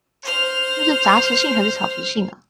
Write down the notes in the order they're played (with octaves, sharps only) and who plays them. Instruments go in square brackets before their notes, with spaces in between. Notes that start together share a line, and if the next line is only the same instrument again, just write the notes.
[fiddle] C5 F6